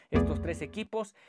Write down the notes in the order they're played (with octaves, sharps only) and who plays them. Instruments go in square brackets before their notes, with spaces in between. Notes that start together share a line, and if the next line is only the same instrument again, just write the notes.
[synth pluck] C2 F2 A3 B3 G#4 D5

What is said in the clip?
estos tres equipos